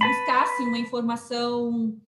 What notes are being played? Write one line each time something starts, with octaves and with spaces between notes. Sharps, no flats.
B4 A5 B5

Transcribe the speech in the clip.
buscassem uma informação